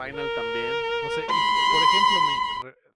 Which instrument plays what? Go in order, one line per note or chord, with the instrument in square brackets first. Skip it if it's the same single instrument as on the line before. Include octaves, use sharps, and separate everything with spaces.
[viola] A#4
B5 C6